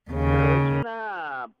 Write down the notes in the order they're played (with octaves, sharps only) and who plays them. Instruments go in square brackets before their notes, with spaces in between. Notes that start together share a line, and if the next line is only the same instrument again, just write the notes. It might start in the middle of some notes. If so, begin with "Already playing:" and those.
[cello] D#2 C#3